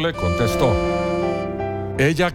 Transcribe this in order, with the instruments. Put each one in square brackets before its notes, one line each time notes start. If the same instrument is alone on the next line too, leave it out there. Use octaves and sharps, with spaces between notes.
[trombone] F3 [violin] D5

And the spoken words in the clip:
le contestó, ella